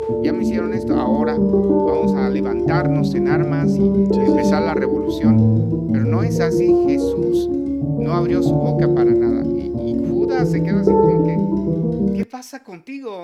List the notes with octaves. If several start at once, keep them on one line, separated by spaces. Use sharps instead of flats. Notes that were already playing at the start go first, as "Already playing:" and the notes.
Already playing: A4
A#2
D4
A3
A4
A#2
D4
A3
A#4
G3
G4
D4
A#4
G3
G4
D4
F4
D3
C#4
G3
F4
D3
C#4
G3
G3
G3
A4
D4
G3
G3
A4
D4
E4
A2
A#3
E3
E4
A2
A#3
E3
A#4
F3
F4
C#4
A#4
F3
F4
C#4
C#4
D3
A#3
F3
C#4
D3
A#3
F3
F4
A#2
C#4
F3
F4
A#2
C#4
F3
A4
E3
D4
G3
A4
E3
D4
G3
E4
E3
A#3
G3